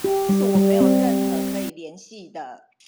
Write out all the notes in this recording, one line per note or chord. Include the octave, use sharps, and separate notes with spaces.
G4
G3
G3
C4